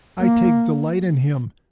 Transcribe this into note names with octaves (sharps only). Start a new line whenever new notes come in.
A#3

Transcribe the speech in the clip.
I take delight in him.